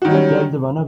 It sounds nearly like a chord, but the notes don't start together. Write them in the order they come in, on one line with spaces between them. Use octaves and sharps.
F#4 D#3 F#3 G3 C#4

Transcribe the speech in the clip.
geldi bana.